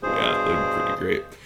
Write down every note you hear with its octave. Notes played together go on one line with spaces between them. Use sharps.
G2 B2 G#4 C5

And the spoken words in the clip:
Yeah, that'd be pretty great.